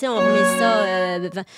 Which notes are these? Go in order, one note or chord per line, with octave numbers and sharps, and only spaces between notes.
F#3 A#3 C#4 C#5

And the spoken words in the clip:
sais, on remet ça euh,